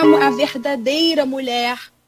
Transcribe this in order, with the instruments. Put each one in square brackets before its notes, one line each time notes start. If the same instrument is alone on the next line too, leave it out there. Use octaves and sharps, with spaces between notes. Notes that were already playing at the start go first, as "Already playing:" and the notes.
[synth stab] D#3 D4 G#4 B5 C#6 F6